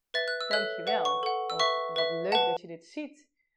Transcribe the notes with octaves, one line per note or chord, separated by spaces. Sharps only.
B4 E5 A6
F#6
E6
A4 C#5 E5 F#6
B4 F#5
C#6
A4 F#5
E6
B4 E5 C#6
B4 E5
B4 F#5 A5